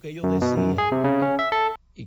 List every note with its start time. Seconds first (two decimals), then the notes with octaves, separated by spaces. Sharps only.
0.23 F#2
0.42 B2
0.57 F#2
0.78 G#4
0.92 C3
1.04 C#3
1.22 C#4
1.39 E5
1.52 A4